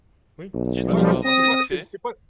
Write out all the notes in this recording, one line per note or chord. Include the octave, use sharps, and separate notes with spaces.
B1
F3 G3
C4 D#6 A#6